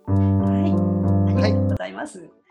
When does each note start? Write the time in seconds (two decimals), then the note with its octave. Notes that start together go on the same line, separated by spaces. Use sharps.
0.08 G2
0.40 G2
0.72 F3
1.03 G2
1.35 C4